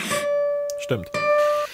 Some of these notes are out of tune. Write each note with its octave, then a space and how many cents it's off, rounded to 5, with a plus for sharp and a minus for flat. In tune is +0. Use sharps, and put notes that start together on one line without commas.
D5 -25
D5 +15